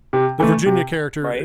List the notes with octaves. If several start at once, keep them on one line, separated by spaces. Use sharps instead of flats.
C3
E3 A3
C3